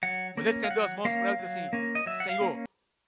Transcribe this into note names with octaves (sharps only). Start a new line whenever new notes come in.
F#3 F#5
A#3 C#4
F5
F#3 F#5
A#3 C#4 F5
F#3
A#3 C#4
D#5
F#3 E5
F#5
F5
A#3 C#4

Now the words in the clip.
Moisés estendeu as mãos para ela e disse assim: Senhor,